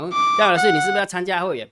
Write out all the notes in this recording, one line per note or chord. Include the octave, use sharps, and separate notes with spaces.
D6
F#5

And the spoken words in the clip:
嗯，建安老师，你是不是要参加会员？